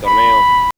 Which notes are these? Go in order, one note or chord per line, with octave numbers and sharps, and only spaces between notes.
B5